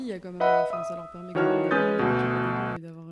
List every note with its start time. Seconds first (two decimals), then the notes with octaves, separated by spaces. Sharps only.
0.40 B4 D#5 E5 F#5 B5
0.70 E5 D#6
1.35 D#3 E3 F#4 C#5 A5 F6
1.71 G#3 C#4 B4 D#6 G6 A6
1.99 D2 B2